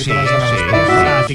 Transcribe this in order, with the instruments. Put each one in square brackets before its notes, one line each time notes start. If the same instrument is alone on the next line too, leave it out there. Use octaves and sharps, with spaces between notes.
[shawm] E5
D5
D5
B4
C#5
[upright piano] E4 [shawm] D5
[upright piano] F#4 [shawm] E5
[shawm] D5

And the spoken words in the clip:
i Sí, tu les dones sí, responent, no? sí, ah, sí,